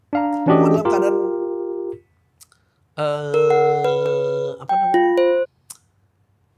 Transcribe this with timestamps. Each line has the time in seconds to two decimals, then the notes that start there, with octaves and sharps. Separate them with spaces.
0.13 D4 F5 A#5
0.46 E3 C#4 D4 F#4 G4 D#5
0.85 F4 G4 A#4
3.34 A#4
3.50 F#5
3.85 B4
4.06 B4
4.69 G5
4.94 F4
5.18 C5